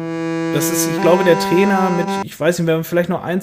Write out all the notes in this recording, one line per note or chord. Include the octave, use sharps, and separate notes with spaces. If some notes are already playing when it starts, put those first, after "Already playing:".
Already playing: E3
G3
G3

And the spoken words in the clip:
Das ist, ich glaube, der Trainer mit, ich weiß nicht, wir haben vielleicht noch ein,